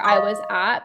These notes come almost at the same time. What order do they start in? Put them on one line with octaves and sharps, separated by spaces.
D#6 C#6 D#5 F5